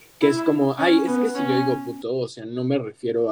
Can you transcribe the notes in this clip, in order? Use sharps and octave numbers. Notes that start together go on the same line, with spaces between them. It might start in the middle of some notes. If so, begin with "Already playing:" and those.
E4
C#4
B3
C#4